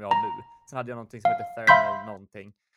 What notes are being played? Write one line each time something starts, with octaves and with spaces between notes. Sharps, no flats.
A#5
F5
E5 F5 B5 C6 G6 B6